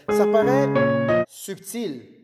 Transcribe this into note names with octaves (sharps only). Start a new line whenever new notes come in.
G#3 G#4
C#3
A#2 C#5
F3 D#5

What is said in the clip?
Ça paraît subtil,